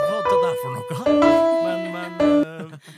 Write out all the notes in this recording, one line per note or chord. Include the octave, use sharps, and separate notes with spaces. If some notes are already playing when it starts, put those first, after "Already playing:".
Already playing: D5
B4
D4
E4
D4